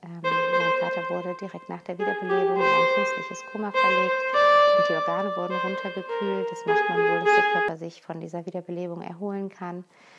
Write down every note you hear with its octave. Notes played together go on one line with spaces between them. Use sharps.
C5
C5
G#4
G4
C5
C5
D5
C5
A#4
G#4
G#4
G#4